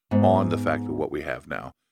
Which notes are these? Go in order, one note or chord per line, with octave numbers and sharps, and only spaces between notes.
G#2 B3